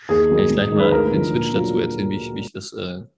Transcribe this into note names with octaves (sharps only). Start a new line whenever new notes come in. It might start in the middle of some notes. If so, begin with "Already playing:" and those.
D#2 G#4
D#3 F#3 A#3 D#4
G#2
D#3 G#3 D#4
B4
D2 A#4
D3 F3
A#2
F#3 D4 F4